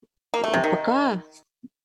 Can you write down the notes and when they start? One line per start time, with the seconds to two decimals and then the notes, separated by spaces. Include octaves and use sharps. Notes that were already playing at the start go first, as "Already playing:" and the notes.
0.34 A#3
0.44 A3
0.54 C3
0.64 D#3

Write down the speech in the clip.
пока